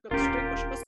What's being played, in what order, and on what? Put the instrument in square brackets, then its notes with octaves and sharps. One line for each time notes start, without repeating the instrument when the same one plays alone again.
[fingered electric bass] D#1 C#4 [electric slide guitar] F4 G4 [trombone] A#4